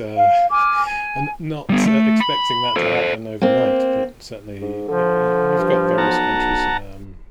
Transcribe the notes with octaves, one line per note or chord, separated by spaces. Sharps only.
F5
G#5 D6 F6
G#5
G3 B3
A3
B5
A4 C5
A#3 C4
G#2
D3 F3
G2
B1 F#5 A5 A#5